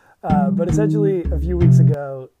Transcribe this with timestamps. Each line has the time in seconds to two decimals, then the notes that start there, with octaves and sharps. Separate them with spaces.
0.30 F3 G3
0.69 D#3 D#4
1.25 C#2
1.61 C3 F3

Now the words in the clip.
Uh, but essentially, a few weeks ago,